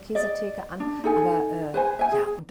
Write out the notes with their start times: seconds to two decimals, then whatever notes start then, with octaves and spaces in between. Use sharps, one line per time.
0.15 D5 D#5
0.80 D4
1.04 D#4 A4 G#5
1.74 B4 C5 G#5
1.99 E5 G#5
2.12 G#4